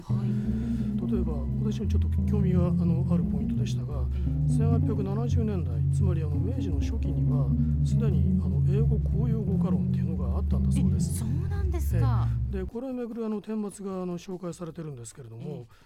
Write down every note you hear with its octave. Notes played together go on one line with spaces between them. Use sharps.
B2 G#3
G#3
C2 A3
A#3
B2 G#3
A#3
C2
A#3
C3 G#3
E2
C#3 G3
F3
F2
F3
C3 E3
F3
C2 G#3
A#3
B2
C#2
D3 C4
B3
F#2
C4
C#4
C#3 C4
F2
C#3
F2
B2 C#4
C#4
C#2
C4
C#3 C#4
C4
B3
D2
A#3
C#3
G#3
E2 F#3
F#3
C#3
C#2 D#3
C3 D#3
E3
F2 F3
F#3
C3
D2
C#3 G3
F#3
F2
E3
C3
C#2
A#2
C2